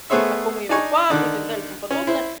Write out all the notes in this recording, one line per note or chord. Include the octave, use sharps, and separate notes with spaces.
A3 B3 G#4 C5 C#5 E5
D4 D#4 G#5 C#6
D3 D#3 D4
C#4
E4 C5